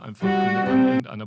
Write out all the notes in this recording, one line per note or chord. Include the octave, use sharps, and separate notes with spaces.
G3 F#4
C3 C4